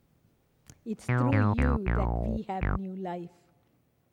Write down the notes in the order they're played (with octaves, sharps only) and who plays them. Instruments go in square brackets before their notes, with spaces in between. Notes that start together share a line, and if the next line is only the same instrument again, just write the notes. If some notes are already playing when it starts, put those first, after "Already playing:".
[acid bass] B2
G#2
C#2
A#1
G1